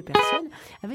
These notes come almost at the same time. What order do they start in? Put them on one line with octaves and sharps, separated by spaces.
G#4 B4 D#5